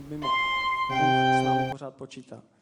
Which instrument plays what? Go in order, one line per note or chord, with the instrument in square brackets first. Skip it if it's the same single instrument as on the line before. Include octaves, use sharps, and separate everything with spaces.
[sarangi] C6
[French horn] C3 [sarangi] G5